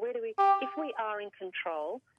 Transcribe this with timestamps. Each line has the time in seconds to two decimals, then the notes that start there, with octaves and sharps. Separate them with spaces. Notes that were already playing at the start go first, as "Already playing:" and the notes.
0.38 G4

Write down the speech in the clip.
Where do we, if we are in control,